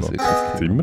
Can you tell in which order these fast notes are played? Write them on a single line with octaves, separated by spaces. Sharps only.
C4 G#4 B3 D#5